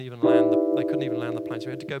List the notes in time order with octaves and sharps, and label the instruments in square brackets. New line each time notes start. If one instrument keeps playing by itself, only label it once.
[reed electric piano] D#4 E4 G4 B4 D5 E5